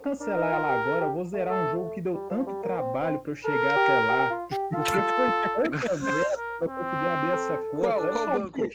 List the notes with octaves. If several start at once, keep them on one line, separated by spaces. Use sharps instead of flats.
D4 A#4
D#4
F4
G4
A4
G4
A3
A3 A4
G3
F3
G3
A#3
C4
C4
A4 A#4
G4
G4
F4
G4
F4 A4
C5
A#4
C4
A4
D4